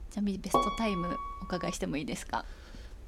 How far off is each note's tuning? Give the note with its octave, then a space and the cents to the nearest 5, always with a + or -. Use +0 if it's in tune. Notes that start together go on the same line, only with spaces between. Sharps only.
C#6 +20